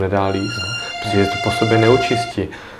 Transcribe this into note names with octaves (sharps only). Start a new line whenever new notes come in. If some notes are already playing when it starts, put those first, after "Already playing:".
F6
F5